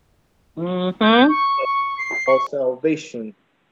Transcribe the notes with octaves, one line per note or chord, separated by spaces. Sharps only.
G6
C#6
C#6
C7
C#6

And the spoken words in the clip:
Mm-hmm. All salvation,